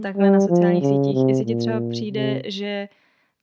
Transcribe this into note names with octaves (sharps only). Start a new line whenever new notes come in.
G3
F3
C#3
C3
A#2
C3